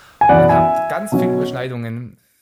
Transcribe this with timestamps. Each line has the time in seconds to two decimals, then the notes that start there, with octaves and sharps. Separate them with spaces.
0.21 G#5
0.29 F#2 E3 B3 D5 F#5
0.49 E5 G#5
1.12 B2 F#3 C#4